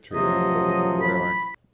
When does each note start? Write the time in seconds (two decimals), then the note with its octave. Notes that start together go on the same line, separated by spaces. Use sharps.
0.13 A1 C3 F3 F#3 D#5
1.01 B5